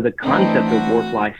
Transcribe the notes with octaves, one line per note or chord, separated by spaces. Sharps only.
E3 A3 C4 D4 D#4
F#4